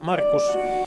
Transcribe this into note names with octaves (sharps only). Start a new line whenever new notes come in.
D5
F#4 F#5